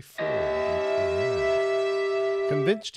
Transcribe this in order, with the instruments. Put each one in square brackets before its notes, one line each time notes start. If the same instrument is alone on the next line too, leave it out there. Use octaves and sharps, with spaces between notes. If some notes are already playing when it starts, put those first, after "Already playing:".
[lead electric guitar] G4 D#5 [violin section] E5